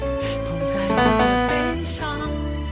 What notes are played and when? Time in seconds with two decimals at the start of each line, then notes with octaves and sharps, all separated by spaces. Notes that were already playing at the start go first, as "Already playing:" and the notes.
0.02 C#4
0.60 C#4
0.90 A3
0.97 B3
1.06 A3
1.19 B3
1.49 B3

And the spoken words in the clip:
捧在我的背上。